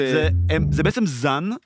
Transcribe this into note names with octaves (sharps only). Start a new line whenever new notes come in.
F2
C#2 D3 G3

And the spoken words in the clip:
אה, זה, הם, זה בעצם זן